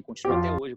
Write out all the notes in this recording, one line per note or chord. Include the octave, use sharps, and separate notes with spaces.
G4
F2 F4